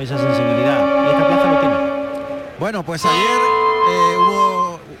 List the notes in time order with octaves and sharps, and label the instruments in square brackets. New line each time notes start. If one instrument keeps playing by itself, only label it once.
[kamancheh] C#4 D5
[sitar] A3 B3 [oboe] C6